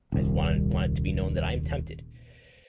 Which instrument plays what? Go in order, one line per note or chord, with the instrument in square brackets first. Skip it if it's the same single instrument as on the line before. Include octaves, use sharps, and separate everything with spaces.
[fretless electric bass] D#1 C2